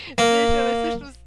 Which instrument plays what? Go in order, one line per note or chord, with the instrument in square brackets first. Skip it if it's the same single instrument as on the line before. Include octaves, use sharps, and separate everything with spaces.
[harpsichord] A#3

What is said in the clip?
не гледаш, абе всъщност